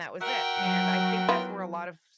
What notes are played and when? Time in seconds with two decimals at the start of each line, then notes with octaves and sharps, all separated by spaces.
0.21 F#4 A#4 E5 F#5 G5
0.59 F#3
1.29 B3 E4 F4